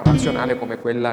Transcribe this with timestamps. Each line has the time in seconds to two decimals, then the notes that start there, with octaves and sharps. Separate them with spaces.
0.05 D3
0.14 C4
0.22 B3